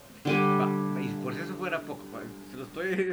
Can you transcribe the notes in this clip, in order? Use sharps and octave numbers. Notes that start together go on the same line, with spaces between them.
D3 G3 G#5